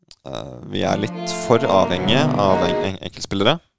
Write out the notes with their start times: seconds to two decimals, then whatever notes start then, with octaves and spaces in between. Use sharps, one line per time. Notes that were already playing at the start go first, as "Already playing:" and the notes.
0.80 F3 D4
1.15 A3 F4
1.60 B2 D3 A#3
1.94 G#2 E3 F#3
2.47 A#3 D#4 F#4 G#4